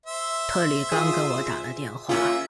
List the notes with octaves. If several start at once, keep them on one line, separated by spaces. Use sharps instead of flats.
C5 E5
F4 G#4
A#3 C#4 F4 G#4 E5